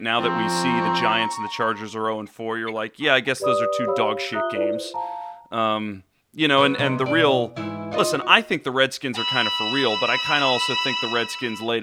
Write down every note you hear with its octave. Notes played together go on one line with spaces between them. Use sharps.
F3 C4 A#5 C#6
G4 B4 D5 B5 D#6
G4 C#5 F5 B5 E6
F4 E5 A#5 D#6 F#6 G7
E4 F4 A4 B4 D5
C5
F5 A5 A#5
F#3 B3
C3 E3 D#4
B2 E3 D5
G#2 E3 E4
D#4 F4 D#5
F#4
B5 E6